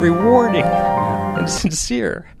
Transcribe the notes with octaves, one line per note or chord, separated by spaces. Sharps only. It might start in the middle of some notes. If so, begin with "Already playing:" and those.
Already playing: G2 F3 D6
G2 A#5
D5
F3 F5
G5
A#5
G2 C6
F3 F6